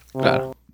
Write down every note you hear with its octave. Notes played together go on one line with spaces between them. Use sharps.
C3